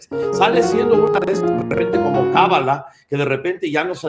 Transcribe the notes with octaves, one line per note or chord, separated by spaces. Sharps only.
C#3 A#4
G#4
F#3 A#4
F3 F4
F#4
G#2 G#4
A#4
D#3 G#4
F#3
F3 G#4
F4
A#2
F#3 A#4
G#2 F4
C#3 F#4
F3 F#4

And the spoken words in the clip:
Sale siendo una de esas, de repente, como cábala, que de repente ya no se